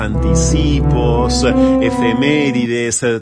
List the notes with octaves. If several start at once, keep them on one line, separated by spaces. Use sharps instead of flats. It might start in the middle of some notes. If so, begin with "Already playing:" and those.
Already playing: C2 B2
E3
D3
D3
B3
C4
D2 C3 B3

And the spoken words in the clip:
anticipos, efemérides.